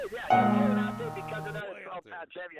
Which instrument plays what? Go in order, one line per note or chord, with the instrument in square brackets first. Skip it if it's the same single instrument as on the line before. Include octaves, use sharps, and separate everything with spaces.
[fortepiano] A#2 F#5 [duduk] G#3
[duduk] D#3